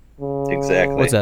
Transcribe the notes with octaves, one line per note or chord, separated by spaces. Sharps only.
C#3